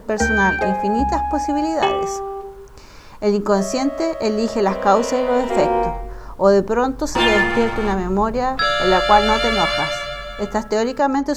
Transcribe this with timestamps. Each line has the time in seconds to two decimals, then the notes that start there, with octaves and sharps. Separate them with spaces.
0.20 D2 A3 A#4 G5
0.61 G#4 C5 D#5 G#5
0.99 C2
1.83 G4
3.55 C#5 D#5 E5
4.67 C4 A#4 B4
5.50 D#2 A#3 F4 F#4 G5
7.15 A2 F4
8.59 D5 F5 E6 G#6